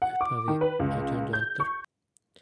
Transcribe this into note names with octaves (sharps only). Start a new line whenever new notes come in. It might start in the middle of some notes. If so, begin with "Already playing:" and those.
F#5
D6
D#3
B4
C#2
G6
C#6